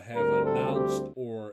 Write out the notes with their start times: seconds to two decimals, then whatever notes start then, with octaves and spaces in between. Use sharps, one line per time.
0.15 D2 D3 G3 C4 A#4
0.45 A4
0.74 G4